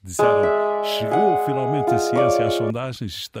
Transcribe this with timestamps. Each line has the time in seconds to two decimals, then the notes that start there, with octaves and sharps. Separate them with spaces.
0.19 G#3 D5
0.43 E5
1.11 G#4 F#5
1.87 F4
2.15 C#5 D5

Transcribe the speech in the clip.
disseram chegou finalmente a ciência às sondagens,